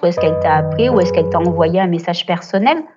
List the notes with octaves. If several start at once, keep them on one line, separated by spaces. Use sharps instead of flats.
F#2 B4 D#5
F#2
D#3
F#2
F#3 G#4 B4
F#2
F#2
F#2